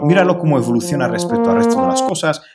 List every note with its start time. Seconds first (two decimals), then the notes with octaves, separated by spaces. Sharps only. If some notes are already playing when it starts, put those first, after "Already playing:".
Already playing: D3
0.34 F3
0.82 F3
1.29 A#3
1.76 C4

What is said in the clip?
míralo cómo evoluciona respecto al resto de las cosas,